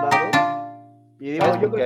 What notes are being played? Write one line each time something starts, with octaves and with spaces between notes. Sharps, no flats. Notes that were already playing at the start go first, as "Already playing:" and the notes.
Already playing: A#2 F4
D#4 G4
D4 F4
A#2 G3